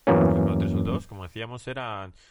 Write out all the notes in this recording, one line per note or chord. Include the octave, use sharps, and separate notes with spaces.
E2 G2 E3 F#3 A#3 C#4